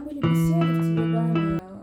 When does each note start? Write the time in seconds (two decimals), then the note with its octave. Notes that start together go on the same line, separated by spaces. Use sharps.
0.23 E3
0.61 E4
0.97 E3
1.35 E4